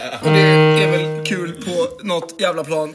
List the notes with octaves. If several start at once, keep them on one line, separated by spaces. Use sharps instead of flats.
D#3